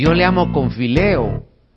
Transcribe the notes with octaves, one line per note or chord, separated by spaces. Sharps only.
A#1
D1